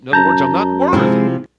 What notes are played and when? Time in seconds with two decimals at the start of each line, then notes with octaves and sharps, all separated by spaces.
0.13 F#2 A5 A#5 G6
0.93 C3 F3 G#3 C4 E4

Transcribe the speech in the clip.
In other words, I'm not worthy